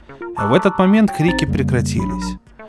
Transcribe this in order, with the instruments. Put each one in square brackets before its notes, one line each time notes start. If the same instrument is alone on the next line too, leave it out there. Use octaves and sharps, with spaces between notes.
[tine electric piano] F4
A5 A#5 C#6 D6 E6 F#6
G5
A1 C4 D#4 C5 A#5 A6
F2 C#3 G3 A#3
A1 F#3 D4 B5